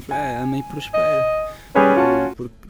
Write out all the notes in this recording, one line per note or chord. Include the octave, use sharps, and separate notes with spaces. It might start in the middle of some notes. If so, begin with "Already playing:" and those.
G#5
D#5
G3 C#4 G#4 B4
F4 F#4 A5